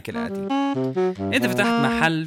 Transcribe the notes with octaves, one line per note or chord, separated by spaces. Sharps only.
A#3
G3
C#4
C3
F#3
G2
B2
A#3